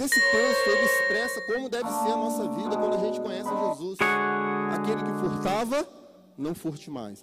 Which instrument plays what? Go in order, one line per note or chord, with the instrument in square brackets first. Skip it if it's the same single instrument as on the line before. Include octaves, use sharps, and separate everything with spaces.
[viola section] A#4 C5 C#5 [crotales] A#6
[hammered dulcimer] A3 A#3 D4
B2 G#3
C4 D4 D#4 B5
[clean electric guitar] D3 G#3 F#4 G#4 C#5 F#5